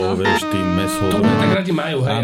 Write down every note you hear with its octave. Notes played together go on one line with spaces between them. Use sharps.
G#3 A#3 F4 A4 A5 A#5
D#4
A2 D3 A3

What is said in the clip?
vieš, tým meso. To ľudia tak radi majú, hej.